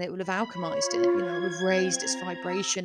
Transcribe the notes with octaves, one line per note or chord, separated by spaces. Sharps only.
B5
C#5
F4
G#6
C4
A#5
E6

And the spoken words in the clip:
it will have alchemized it you know it will have raised its vibration